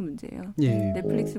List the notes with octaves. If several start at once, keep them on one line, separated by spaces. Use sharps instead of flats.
G3 E5
G#1 G#4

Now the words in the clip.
문제예요. 예. 넷플릭스